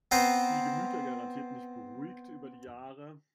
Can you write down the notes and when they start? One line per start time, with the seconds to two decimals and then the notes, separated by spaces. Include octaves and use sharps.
0.11 B3 C4 B4 C5 A#5